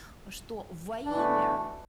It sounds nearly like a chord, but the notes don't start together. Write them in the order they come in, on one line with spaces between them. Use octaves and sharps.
D4 E3 B2 A3